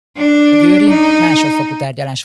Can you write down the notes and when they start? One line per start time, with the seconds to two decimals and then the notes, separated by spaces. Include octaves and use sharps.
0.17 D4
0.88 D#4